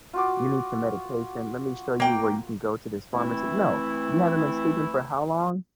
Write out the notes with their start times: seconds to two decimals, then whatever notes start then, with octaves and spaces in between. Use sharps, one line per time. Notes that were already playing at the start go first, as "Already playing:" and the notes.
0.13 F4 F#4 D6
2.00 A#3 G5
3.13 E3 A3 C4 E4